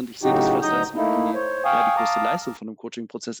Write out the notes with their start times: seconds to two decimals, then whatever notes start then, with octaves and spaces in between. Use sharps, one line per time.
0.23 A2 C#3 F#3 D#4 F#4 G4
0.63 D2 F#3 D#4 A#5 D#6 G6
0.96 A3 A#3 D#4 E4
1.34 C5 C#5
1.65 F5 G5 G#5 C#6 D#6
1.96 F5 A5 A#5 D6 D#6